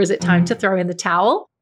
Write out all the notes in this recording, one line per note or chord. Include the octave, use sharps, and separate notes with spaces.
F2 C3 F3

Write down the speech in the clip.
is it time to throw in the towel?